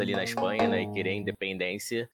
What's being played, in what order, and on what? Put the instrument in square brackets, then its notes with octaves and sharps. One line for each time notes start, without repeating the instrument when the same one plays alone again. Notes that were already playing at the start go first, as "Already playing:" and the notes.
Already playing: [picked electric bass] A#2
[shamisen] A#3
C#4
[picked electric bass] G#2 [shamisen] A#3